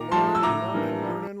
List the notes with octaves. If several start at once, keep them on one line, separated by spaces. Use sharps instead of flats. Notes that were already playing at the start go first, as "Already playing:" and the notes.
Already playing: A#2 A#5 D6
F3 A3 A5 C6
E6
A2 A#5 D6
E3 A#3 D4
F3